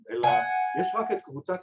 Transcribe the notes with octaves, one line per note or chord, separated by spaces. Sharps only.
F#5 G#5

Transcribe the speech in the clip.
אלא יש רק את קבוצת